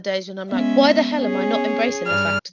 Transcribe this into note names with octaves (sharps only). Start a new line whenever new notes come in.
G#3 B3 C#4 E5
C#4 G#4
G2 G3 F6